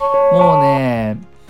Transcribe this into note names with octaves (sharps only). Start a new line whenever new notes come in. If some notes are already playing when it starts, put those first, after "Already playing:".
Already playing: C#5 A5 C#6
C#5
A5 C#6